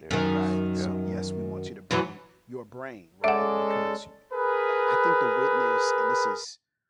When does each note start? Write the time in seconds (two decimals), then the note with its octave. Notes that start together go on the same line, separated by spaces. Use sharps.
0.11 F#2 D#3
1.91 F#2 E3 F#3
3.24 G#3 C#4 A4 D5 E5 F#5
4.32 G#4 A#4 B4